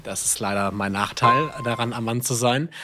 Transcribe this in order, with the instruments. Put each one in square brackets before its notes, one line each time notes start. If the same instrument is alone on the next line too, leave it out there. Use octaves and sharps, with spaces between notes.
[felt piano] C6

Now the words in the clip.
Das ist leider mein Nachteil, daran am Mann zu sein.